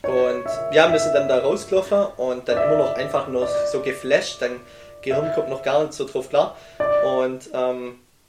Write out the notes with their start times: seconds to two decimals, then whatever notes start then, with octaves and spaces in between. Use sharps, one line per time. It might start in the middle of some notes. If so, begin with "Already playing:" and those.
0.04 C#5
0.46 E5
0.89 E5
2.52 D5
2.57 E5
3.42 D5
5.11 E5
6.80 D5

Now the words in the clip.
Und ja, wir sind dann da rausgelaufen und dann immer noch einfach nur so geflasht, dann Gehirn kommt noch gar nicht so drauf klar. Und ähm,